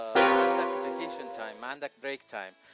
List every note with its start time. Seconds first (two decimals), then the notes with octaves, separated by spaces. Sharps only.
0.15 C4 F4 G4 A#4 B4 C#5